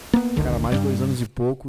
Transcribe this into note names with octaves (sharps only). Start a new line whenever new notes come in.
A#3 B3
F#1 C#2 D3 D#3
G2 G3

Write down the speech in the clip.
cara, mais de dois anos e pouco.